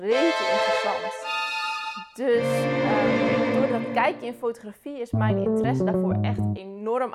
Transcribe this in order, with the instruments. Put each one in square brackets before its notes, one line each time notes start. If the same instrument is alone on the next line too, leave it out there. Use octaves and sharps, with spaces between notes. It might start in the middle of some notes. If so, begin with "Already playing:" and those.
[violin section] A4 C5 D#5 E5 A5
A5 D#6 F6
[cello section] A#2 C#3 A#3 D4 C5
[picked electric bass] A2
G3
A3
C3
F#3
F#3
G#2
G#2